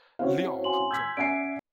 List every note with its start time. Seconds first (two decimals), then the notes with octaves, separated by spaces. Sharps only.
0.19 C4 C#4 E4 F#4 C#5 F5
0.64 G#5 C6 F#7
0.91 E6 G6 G#6 B6
1.17 C#4 D5 E5 F#5 G#5 C7 D7